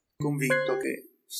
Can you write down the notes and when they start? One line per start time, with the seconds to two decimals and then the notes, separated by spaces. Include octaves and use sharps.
0.20 D3
0.50 C5 F#6 G#6 C7
0.68 G4